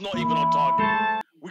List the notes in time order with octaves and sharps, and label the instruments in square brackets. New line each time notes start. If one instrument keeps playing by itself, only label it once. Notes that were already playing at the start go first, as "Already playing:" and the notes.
[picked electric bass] E3 A#3 [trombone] E4
[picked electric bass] G#3 [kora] A3 A4 C5 [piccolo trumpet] A5